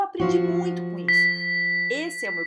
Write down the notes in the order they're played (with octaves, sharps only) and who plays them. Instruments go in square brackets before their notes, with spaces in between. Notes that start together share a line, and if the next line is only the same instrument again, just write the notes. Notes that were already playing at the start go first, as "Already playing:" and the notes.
[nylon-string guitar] F3 F#4
[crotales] B6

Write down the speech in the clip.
aprendi muito com isso. Esse é o meu